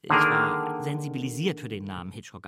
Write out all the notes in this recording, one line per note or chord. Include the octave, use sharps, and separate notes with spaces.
D3 D#3 A#3 D4 G#4 A#4